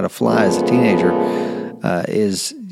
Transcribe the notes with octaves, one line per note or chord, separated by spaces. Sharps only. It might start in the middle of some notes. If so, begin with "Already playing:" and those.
A#2 C#3 F3 G#3 A3 B3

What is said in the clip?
to fly as a teenager uh, is